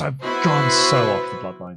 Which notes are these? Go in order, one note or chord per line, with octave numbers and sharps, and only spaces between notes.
B3 E4 F#4 B4 C5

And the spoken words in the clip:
I've gone so off the Bloodline